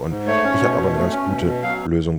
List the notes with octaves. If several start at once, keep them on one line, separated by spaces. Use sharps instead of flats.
G#2
A3 C#5
C#4
B2
B2
A3
C#4
B2
B2
F#3 F5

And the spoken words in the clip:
Und ich habe aber eine ganz gute Lösung